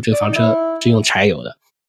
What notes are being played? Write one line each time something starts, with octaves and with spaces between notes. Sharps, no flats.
D5
D#4
E4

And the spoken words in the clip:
这个房车是用柴油的。